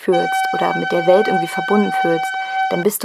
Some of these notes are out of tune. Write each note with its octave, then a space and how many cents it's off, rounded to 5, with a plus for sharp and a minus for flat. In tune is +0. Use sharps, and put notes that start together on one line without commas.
G5 -45